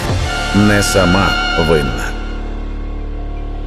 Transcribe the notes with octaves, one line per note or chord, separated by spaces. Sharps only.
F#5 F6